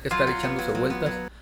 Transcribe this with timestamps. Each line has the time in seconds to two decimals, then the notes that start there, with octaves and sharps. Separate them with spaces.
0.11 F#3 F4
0.27 F#3
0.43 B3
0.58 F#3
0.75 F#3
0.90 B3
1.06 F#3